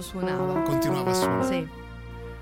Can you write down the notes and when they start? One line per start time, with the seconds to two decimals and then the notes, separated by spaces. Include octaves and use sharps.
0.22 F#3
0.39 F#3
0.56 E4
0.72 E4
0.89 F#3
1.06 F#3
1.22 F#2
1.40 C4